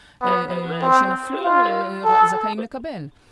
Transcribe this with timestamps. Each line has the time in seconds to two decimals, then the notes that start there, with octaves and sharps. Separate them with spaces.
0.21 B3
0.82 C4
1.43 F4
2.04 A4